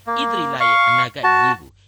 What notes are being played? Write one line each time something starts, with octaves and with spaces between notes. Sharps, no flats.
A#3
F5 C#6
F#4 A5